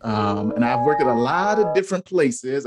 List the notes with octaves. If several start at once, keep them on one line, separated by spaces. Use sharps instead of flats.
A4
D#4
B4
D5
G#5
G#5
A#6
A#5
D6
G#5
B4
D#5